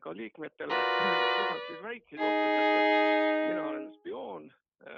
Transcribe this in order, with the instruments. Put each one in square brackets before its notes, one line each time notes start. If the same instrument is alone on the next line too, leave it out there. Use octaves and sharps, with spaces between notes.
[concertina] F4 F#4 A#4 [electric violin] B4 D5
[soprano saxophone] D#4 [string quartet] G#4